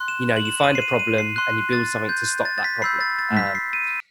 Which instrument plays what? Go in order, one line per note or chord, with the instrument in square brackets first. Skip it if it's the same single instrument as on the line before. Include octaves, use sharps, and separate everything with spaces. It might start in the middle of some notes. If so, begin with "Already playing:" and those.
Already playing: [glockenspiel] C6 F#6
E7
F#7
E7
E7
D#7
C7
D#7
D#7
C7
C6 F#6
A6
G6
A6
A6
B6
B5 E6 G6 C7
A6
A6
B6
C7
D#7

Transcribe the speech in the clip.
you know you find a problem and you build something to stop that problem Mm. um